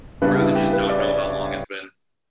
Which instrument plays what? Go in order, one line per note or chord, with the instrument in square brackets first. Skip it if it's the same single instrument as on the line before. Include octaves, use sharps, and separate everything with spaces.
[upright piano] C#3 G3 B3 D4 B4
E4
G4
B4
D5
C#5
D5